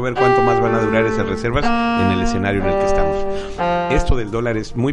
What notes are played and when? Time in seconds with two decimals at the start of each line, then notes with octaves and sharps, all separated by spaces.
0.16 G4
0.65 A3
1.62 A#3
2.60 G3
3.59 F3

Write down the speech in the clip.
ver cuánto más van a durar esas reservas en el escenario en el que estamos. Esto del dólar es muy